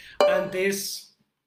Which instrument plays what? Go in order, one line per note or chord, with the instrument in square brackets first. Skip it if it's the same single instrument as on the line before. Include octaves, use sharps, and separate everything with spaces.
[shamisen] D5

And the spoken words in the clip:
Antes